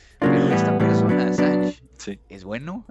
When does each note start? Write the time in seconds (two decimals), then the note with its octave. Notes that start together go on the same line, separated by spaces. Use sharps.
0.22 C#3 F#3 A#3 D4 F4
0.50 A2 E3 G3 B3
0.80 A2 E3 G3 B3
1.09 F#3 B3 D4
1.38 F#3 B3 D4